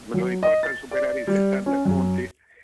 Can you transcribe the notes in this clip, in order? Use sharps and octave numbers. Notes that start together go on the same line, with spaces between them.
F#3
D#5
A6
D5
G3
C#4
F#2